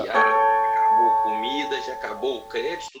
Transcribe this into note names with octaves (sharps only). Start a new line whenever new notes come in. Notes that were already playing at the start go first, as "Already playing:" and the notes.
A4 C#5 G5